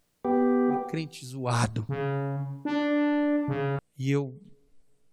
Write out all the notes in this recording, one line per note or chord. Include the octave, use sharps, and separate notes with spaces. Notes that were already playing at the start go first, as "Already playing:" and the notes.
B3 G4
C#3
D4
C#3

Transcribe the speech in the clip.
crente zoado. E eu